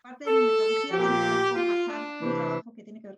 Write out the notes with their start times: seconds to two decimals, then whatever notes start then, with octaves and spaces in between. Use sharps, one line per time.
0.27 A4
0.91 F3 G4
0.97 A#2
1.55 F4
1.88 D4
2.20 C3 E3